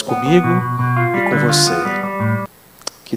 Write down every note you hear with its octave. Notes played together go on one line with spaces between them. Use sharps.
B3
B3
B2
B2
B2
F4
G3
D3
F4
B3
G3
G3
A2